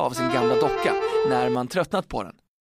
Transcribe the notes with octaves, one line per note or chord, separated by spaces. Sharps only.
E4
F4
A4
A4
G4
F4
G4
A4
A#4
A4